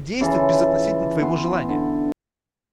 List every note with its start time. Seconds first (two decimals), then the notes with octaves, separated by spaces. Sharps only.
0.21 C#3 E3 F4 A4
1.21 B3 C6
1.69 D3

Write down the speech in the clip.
действует безотносительно твоего желания.